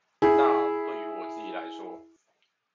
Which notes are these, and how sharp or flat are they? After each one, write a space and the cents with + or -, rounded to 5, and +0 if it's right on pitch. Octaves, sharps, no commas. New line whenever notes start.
E4 +0 G#4 +0